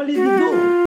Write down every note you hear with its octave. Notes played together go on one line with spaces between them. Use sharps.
F#4
G4
F#4
F#4
F4